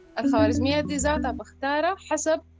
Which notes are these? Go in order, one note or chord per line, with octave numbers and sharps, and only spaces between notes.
B3 C#4
F#2 D4
F#2 D4
E3
F#3
D2
B3 D4